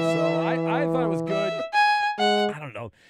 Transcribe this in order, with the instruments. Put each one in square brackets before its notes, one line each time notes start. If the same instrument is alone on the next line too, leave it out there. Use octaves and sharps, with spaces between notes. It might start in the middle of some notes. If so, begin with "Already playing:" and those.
Already playing: [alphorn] E3 [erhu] E5
[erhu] E5
G#5
[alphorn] G#3 [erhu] F#5